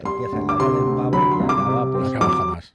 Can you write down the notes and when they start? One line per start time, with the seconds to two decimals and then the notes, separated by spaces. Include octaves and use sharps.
0.05 G3 C6
0.32 D2
0.49 D6
0.60 C3 C6
0.87 D2
1.13 F#3 B5
1.31 C6
1.40 C2
1.49 D6
1.67 C3
1.95 C4
2.21 F#3 D6